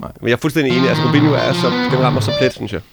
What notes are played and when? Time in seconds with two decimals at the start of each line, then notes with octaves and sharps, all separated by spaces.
0.70 F3
0.93 D#3
1.13 B1
1.37 F4
1.51 F3
1.71 B3
1.89 D2
2.01 D2
2.16 G#2
2.29 D5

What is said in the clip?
Nej. Men jeg er fuldstændig enig. Altså, Robinho er så, den rammer så plet, synes jeg.